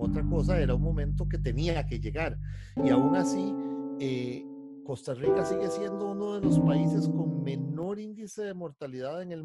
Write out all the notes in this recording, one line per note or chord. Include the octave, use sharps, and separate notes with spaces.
G1 F#2 G3 D4
C4 C#4 A4
E4 G4 B4
D#3 E3 C4 D4 D#4